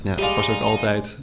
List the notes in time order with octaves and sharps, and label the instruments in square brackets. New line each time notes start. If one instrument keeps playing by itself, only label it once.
[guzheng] G3 G#3 [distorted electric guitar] D#4 [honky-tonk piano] G4 D5 F5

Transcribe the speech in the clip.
Ja. Pas ook altijd